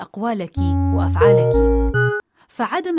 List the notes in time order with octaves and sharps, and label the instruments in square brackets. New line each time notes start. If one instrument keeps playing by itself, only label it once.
[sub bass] F2 [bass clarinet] C#4
[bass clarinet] B2 [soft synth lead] A#4
[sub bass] A1 [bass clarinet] C#4 [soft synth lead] A#4
[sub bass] B2 [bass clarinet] G#4 [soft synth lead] F#6